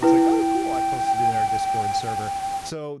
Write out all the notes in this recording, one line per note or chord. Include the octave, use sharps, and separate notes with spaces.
E4 B4 G5